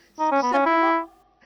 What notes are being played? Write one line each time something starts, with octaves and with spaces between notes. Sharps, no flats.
D#4
C#4
B3
C#4
E4